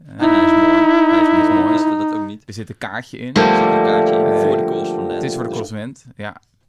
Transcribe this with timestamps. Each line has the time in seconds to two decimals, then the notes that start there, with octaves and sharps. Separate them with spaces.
0.21 D#4 E4
3.36 D3 F3 G3 A3 A#3